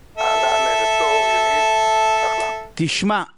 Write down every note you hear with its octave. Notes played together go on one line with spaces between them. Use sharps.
A4 E5